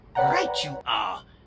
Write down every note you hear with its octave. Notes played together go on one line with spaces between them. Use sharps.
B4 C#5 D5 F#5 G5 A#5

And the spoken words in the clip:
Right you are.